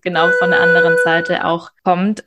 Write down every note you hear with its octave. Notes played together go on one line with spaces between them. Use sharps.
B4 F#6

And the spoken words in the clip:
genau von der anderen Seite auch kommt.